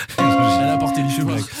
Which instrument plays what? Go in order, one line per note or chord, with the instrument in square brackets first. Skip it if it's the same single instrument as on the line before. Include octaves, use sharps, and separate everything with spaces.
[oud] C#4 C5 [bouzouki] F4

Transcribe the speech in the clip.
non, j'ai- Elle a apporté je blague.